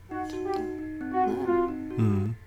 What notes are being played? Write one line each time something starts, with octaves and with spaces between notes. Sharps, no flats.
D#4 F#4
F#4
G4
D#4
D#4
C4
F#4
F#4
C4 F4
D#4
F#4